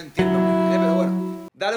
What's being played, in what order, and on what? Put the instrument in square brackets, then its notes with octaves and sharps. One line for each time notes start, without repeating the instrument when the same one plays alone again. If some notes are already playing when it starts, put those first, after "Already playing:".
[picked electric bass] F#3 [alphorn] E4